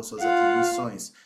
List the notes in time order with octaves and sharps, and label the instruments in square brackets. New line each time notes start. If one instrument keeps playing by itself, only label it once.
[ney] F4 [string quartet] F5 [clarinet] F#5